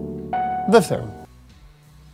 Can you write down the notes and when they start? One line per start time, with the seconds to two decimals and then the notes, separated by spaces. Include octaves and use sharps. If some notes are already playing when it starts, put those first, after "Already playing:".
Already playing: D#2 D3 F#3 A3
0.33 F#5